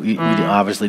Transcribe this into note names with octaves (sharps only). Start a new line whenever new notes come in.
E3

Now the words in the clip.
we, we obviously